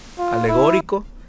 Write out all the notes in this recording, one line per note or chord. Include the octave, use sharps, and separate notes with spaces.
F4
E4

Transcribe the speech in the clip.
alegórico